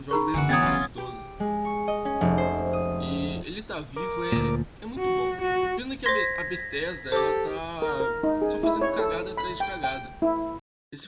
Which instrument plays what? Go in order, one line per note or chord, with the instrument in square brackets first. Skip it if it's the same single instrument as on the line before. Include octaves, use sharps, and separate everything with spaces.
[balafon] D#4 G#4 A#4 [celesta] A#5 C#6
[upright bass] F#1 D3 [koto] E3 F#4
[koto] E3 F#3 [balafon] B3 [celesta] D#6 G#6 A6
[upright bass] G1 F#3 [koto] C#4 F4
[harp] G4
G#3
C#6
D#5
C#4
F1
C5
D#6
[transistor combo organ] A#4 D6
[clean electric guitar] D2 A#2
[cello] F#4
F#4
[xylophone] C5 C6 [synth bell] G#6 A#6 B6
[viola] G4 [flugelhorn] A4 [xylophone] C5 D6
[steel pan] A#4
A#4
D#4
G#4
E4
C#5
A4
B5
G5
G5
E4